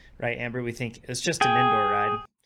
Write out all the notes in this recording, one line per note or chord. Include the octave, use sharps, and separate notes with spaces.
G#4 G5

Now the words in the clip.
right, Amber. We think it's just an indoor ride,